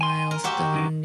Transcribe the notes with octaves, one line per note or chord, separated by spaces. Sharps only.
G#5 C6
A#4
F#4 G4 E5
F#2 D#3 E3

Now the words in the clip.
milestone